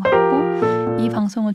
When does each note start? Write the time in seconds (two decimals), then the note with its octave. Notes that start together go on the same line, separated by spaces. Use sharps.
0.05 C5
0.12 F3 G4 A#4
0.37 F3
0.62 A#2 A4
0.87 A#2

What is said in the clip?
같고, 이 방송을